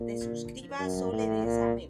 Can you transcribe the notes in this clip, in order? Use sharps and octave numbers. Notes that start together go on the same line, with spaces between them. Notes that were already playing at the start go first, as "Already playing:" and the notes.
Already playing: A#2
F#2
A2
A#2